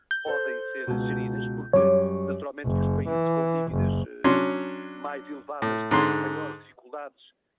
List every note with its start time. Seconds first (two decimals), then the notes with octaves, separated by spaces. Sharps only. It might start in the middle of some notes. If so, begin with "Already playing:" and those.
0.11 G6
0.26 A4 C5
0.87 C#2 B2
1.73 F#2 G3 C#5 D6
2.65 F#1
3.08 E3
3.72 F#1
4.24 F#3 C#4 D4 C6
5.62 A2
5.91 G#2 D3 C6